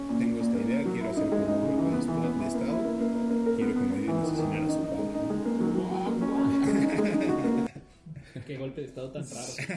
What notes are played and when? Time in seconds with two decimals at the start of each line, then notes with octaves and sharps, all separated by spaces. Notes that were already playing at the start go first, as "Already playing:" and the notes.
Already playing: C#4
0.09 A#2
0.25 A#2
0.40 A#2
0.55 A#3
0.70 A#3
0.85 F#3
1.01 E4
1.17 D#4
1.32 G#3
1.47 D#4
1.62 C#3
1.77 E3
1.93 B3
2.08 E3
2.24 B3
2.39 E4
2.54 A#3
2.70 E4
2.85 A#3
3.00 A#3
3.15 A#3
3.30 A#3
3.46 A#4
3.61 B3
3.76 B3
3.92 B3
4.07 E3
4.23 D#3
4.38 D#3
4.53 D#3
4.69 D#4
4.84 D#4
4.99 G#3
5.14 D#4
5.30 G#3
5.45 A#3
5.60 F#3
5.75 F#3
5.91 F#3
6.06 A#3
6.21 C#4
6.37 C#4
6.53 C#4
6.67 G#3
6.83 D#4
6.98 G#3
7.14 D#4
7.29 F#4
7.44 A#3